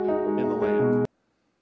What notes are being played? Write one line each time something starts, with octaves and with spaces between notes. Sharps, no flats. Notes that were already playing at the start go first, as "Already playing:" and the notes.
Already playing: G#3 F#4
D#4
G#3
D#4
G#3
B2